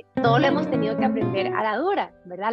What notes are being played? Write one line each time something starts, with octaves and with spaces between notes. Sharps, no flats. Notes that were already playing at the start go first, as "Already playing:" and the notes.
C4
C#3 C#4
F4
F#3 A#3 D#4 E4
D4
E3 C#4
A3 C4
B2 F4
F#4